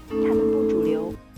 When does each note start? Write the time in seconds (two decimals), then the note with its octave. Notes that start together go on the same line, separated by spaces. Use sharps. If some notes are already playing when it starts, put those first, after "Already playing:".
0.10 A3 C#4 D#4 A4